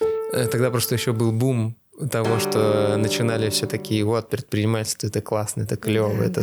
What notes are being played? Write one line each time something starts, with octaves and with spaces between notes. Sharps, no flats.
A4
D3 F#3 G3